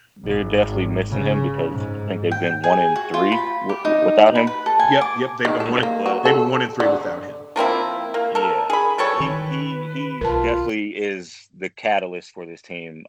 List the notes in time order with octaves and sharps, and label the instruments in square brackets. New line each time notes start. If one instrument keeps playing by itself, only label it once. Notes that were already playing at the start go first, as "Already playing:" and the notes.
[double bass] G#1
C#3
G#2
[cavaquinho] G5
G#4
F#4
F4
B5
G4
D#4
B5
B4
A4
G#5
D6
[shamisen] D#3
A4
A#3
F#4
A4
D3
[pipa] F3 A#3 C4 E4
A#3
A4 A#4
G#4 B5
E3 G3 A4 C#5
[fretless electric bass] D#3 [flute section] B4
[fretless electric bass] B1 [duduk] F4 [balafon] A#4 A5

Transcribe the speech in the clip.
they're definitely missing him because I think they've been one in three w- without him. Yep, yep. They've been one. but they've been one in three without him. Yeah, he he he definitely is the catalyst for this team.